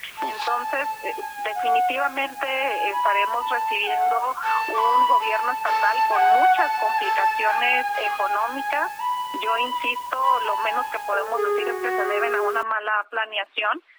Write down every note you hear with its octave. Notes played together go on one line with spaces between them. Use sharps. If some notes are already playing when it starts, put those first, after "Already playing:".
A5
G#5
A5
A5
G#5
F#5
G#5
A5
G#5
B5
B5
A5
G#5
F#5
A5
D6
B5
A5
A5
G#5
F#5
A5
G#5
A5
G#5
G#5
A5
G#5
A5
B5
B5
A5
G#5
G#5
A4
G#4
F#4
F#4
G#4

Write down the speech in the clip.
Entonces, eh, definitivamente estaremos recibiendo un gobierno estatal con muchas complicaciones económicas. Yo insisto, lo menos que podemos decir es que se deben a una mala planeación,